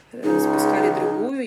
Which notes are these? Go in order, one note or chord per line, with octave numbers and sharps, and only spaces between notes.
C#2 D#4 G#4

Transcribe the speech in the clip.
спускали другую.